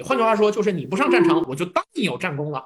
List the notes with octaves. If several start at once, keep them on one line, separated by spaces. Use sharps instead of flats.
G4
G4
F4
E4